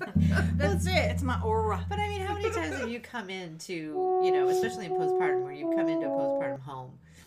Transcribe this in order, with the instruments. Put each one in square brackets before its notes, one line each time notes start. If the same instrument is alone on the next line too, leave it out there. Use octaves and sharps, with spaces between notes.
[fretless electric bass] F2 E3 G3 A#3
[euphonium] F#4
F#4
E4
C#4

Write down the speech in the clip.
That's it. It's my aura. But I mean, how many times have you come into, you know, especially in postpartum, where you've come into a postpartum home